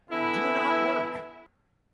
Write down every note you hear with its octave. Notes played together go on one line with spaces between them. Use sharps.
D3 E3 B3 E4